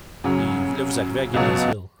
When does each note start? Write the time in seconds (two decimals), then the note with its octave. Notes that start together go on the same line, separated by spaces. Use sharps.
0.24 F#2 C#3 F#3
1.34 C#2 B2 F#3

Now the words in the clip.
là vous arrivez à Gillian's Hill.